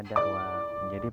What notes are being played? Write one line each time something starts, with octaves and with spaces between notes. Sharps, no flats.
D5 D6